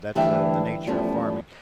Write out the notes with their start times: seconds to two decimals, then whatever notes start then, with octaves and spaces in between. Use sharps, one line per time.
0.15 D2 E3 G3 D4 E5 G5
0.87 E2 F3 G3 A3 C#4